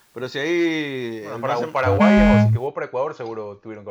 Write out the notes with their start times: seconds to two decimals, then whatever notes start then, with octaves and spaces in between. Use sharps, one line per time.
1.85 G2
2.00 G#3
2.17 F1
2.33 A2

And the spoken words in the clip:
Pero si ahí... Bueno, para man se- paraguayes o si es que jugó para Ecuador, seguro tuvieron que